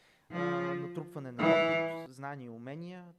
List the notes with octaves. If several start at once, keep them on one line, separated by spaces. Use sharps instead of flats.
F3
E3